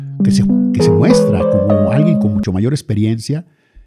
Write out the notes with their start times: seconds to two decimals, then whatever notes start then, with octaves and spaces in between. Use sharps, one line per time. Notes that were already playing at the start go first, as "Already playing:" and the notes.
Already playing: C#3
0.20 G3
0.49 B3
0.79 E3 G#4 A#4
1.09 G#3 B4 C#5
1.40 G#3 C5 D5
1.70 G#3 C#5 D#5
2.00 G#3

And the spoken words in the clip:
que se, que se muestra como alguien con mucho mayor experiencia.